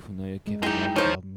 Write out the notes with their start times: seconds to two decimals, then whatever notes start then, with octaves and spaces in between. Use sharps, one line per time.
0.47 G#3
0.63 G#3 D#4 E4 G4 G#4 G5
0.96 F3 D#4 C5 C#5 F5